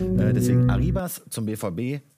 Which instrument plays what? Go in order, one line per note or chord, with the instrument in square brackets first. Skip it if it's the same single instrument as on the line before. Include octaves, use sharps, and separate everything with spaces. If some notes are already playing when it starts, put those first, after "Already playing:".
Already playing: [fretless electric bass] G#1 F#3
B2
B2
B1